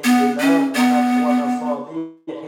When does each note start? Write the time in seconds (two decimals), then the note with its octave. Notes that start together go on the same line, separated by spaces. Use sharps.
0.04 B3
0.40 C#4
0.75 B3